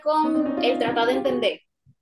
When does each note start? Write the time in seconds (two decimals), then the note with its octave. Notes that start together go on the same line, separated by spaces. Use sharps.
0.23 B3 C#4
0.35 C4 D4
0.46 C#4 D#4
0.57 D#4 F4
1.07 G#4
1.13 F4 G4
1.24 F#4 G#4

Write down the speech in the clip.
con el tratar de entender,